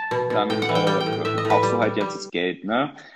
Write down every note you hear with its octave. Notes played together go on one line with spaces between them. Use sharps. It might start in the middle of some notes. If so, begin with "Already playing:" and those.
Already playing: A5
B2
B2
A2 G5
F#5
E3
G5
G3 G5
G5
A2
G5
A2 E5
D#5
A2
B4
G3
G3
G3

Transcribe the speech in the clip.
Dann mhm. äh, brauchst du halt jetzt das Geld, ne?